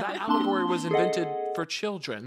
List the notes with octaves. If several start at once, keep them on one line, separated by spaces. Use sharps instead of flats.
A#3 C4 D4 A5 C6 G7
G#4 A4 D#5 F#5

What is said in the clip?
that allegory was invented for children.